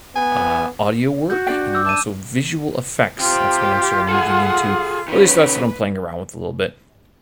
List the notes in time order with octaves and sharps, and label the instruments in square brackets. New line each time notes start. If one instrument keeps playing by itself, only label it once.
[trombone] B3 [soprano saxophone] G#5
[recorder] F#4 [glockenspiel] G6
[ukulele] D4 D5 G5
[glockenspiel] D6 E6 G6
[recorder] A5 [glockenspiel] D6 D#7
[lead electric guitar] C3 [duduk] F4 [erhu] G4
[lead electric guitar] G#4 A4 [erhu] F#5
[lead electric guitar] D#3 C#4 [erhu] B4